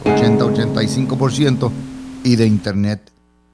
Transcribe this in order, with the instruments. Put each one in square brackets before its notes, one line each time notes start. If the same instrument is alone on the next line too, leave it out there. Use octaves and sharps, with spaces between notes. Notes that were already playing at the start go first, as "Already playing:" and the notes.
[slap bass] C#3 A3 [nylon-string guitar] G#3 [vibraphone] C4 [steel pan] D#4 G#4 F#5